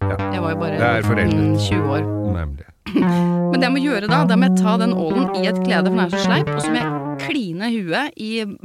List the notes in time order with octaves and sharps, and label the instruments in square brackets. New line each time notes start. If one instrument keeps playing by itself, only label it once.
[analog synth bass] G2
G2
G#2
G2
G#2
F#3
F3
E3
F#3
G3
F#3
G3
F#3
G3
F#3
D3
D3
D#3
D#3
D3
C#3
D3
C#3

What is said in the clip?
Ja. Jeg var jo bare Det er foreldet. 19-20 år. Nemlig. Men det jeg må gjøre da, det må jeg ta den ålen i et klede, for den er så sleip, og så må jeg kline huet i,